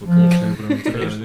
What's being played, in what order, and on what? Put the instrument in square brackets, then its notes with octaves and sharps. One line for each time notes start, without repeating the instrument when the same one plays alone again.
[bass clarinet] F3